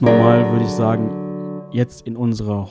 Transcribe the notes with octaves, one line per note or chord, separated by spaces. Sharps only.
D3 F#3 G#4 A#4 D5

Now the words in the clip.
normal, würde ich sagen, jetzt in unserer